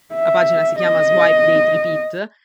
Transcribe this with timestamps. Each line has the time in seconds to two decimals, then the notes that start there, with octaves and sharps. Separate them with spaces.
0.14 E5
0.80 D#5